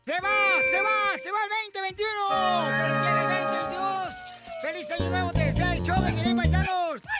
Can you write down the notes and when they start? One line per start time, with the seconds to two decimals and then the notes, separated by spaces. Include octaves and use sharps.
0.25 C5 D7
2.30 C#3 A3 C#4 D#5
4.99 F#2
5.34 G#1
5.55 A#1
5.78 F2
5.96 C2
6.08 A2
6.25 A#3
6.44 D#2